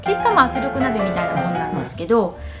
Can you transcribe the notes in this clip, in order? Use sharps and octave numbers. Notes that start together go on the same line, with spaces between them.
F3 F5 G5
G#5
E2 F5 G5
A3 F5 G5
C#3 E5 F#5
D5 E5
F3
D#5 F5
E2
F5 G5
F#3 F#5 G#5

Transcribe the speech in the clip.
結果も圧力鍋みたいなもんなんですけど、